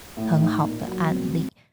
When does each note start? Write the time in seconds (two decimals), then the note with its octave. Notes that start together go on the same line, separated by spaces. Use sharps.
0.17 A2
0.41 D#4
0.64 A#2
0.87 F#3
1.10 C4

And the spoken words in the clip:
很好的案例。